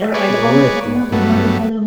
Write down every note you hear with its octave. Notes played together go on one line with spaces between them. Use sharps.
G#4 B4 C#5 D5
G2 F#3 A3 B3